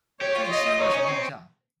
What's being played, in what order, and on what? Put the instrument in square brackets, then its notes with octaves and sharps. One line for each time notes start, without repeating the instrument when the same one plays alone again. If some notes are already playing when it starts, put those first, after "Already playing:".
[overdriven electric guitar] G4 [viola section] C#5
[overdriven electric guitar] F4
[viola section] D#5
[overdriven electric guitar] D#4 [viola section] C#5
[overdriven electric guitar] C#4
C4